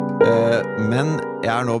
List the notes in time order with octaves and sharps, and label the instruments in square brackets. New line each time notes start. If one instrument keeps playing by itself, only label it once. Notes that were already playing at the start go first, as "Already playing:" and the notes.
Already playing: [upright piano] C#3 G3 B3 B4
A#4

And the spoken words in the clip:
Uh, men jeg er nå